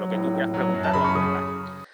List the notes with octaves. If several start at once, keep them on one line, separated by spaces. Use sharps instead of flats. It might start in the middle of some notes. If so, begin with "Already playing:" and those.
Already playing: F#3
A2
A2
F#3
F#2
A5
C#3 B5
C#6
C#3 D#6